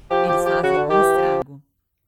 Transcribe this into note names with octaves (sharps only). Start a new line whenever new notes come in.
F3 G4
G4
G4
C#3 F#4
D3
D#3 G4
E3
F3